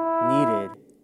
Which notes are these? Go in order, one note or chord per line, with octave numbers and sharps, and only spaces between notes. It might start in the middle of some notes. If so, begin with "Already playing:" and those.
Already playing: E4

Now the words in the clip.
needed